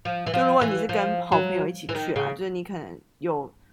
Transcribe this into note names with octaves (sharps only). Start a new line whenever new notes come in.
F3
E3
F3
E3
F3
F#3
E3
D#3
C#3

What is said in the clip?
就如果你是跟好朋友一起去啦，就是你可能有